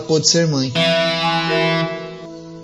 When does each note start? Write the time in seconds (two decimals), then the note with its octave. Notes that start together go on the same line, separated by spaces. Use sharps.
0.75 E3 F3 C4 E5
1.22 G#5 C6
1.47 F#4 A#4 E5